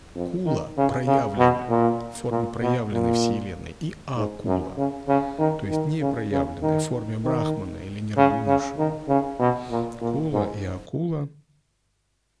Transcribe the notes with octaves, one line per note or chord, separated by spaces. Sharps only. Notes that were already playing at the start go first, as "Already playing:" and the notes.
F2
D#3
C#3
C#3
B2
A#2
A#2
B2
A#2
G#2
F#2
C#3
C#3
D#3
D#3
C#3
C#3
D#3
D#3
C#3
C#3
D#3
C#3
B2
A#2
A#2
G#2